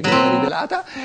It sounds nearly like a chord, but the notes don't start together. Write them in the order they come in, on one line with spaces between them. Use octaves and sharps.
F#3 B4 C4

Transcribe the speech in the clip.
che viene rivelata,